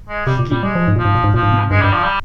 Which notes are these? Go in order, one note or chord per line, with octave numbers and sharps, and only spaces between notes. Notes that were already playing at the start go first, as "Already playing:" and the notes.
G#3
C3 G3
A#2
A#2 G3
G3 G#3
F3
G#2
A#2 F3
G#2
A#2
G#2
A#2 F3
G#2
G2 G#3
G2 G3
F3
G3